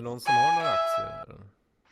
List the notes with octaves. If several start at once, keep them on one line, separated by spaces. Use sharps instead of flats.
G#5
E5